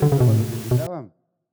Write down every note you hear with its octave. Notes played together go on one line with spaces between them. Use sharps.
D3
C#3
B2
A2
B2